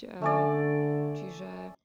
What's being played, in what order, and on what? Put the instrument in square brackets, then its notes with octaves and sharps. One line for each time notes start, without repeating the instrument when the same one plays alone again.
[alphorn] D3 [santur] A3 C#4 D5